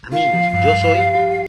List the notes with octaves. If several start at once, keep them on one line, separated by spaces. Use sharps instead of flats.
F4 F5
F3
G2
G2
G4
G4